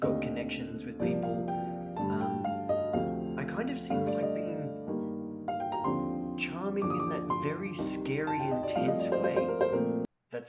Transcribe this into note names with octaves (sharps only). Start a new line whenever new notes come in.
D#2 D3 A3 C4 D#5
C2 C3 F3 A#3 D5
F5
G5
G2 D3 A3 A5
G5
F5
D#5
D2 C3 F3 A3 C4 F5
G2 D3 A3 F5
D5
D#5
G2 D#3 A#3
F5
G5
A#5
D#2 D3 F3 C4 C6
D#2 D3 F3 D6
D#6
D6
C6
C2 C3 D#3
A5
G5
D#5
D5
G2 F3 A3 C4 F5
D#5
D5
C5
C5
C5
A#4
C5
A#2 F3 A3 C4 A#4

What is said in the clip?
got connections with people. Um, I kind of seems like being charming in that very scary, intense way that